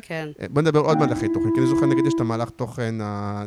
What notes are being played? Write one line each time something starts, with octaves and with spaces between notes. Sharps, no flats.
B2 A#3 C4 D#4
E4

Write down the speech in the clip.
כן. אה, בוא נדבר עוד מהלכי תוכן, כי אני זוכר, נגיד, יש את המהלך תוכן, ה-